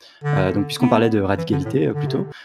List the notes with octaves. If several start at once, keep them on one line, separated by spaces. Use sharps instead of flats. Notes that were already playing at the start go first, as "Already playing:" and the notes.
D3
B3
E3
D3
A2
D3
C3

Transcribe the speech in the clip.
Euh, donc, puisqu'on parlait de radicalité euh, plutôt,